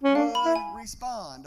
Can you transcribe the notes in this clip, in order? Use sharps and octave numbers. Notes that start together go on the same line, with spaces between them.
C#4
D4 F5
B5
E4
G#5